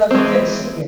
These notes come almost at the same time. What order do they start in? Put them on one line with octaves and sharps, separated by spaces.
C4 G#3 E3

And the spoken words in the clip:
nazungumzia misingi ya